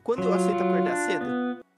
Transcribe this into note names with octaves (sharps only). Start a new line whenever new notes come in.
F#3 F4
F#3
D4
B3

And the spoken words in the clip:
Quando eu aceito acordar cedo?